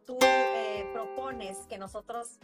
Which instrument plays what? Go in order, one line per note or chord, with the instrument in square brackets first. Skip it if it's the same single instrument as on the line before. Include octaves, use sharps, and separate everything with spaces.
[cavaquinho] G4 C5 A5